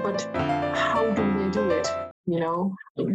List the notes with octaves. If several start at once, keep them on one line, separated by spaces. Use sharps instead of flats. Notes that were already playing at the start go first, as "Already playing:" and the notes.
Already playing: A2 E3 C5 D5
D5
F2 D3 E5
F5
D5
E5
D5
F2 D3
C5
D5
E5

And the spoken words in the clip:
But how do they do it? You know, okay.